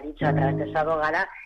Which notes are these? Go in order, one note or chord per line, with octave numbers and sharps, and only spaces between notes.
G#1 G#2 D#3